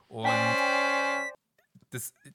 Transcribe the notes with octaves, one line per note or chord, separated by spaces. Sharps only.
C#4 C5 D5 G5 G#5 B6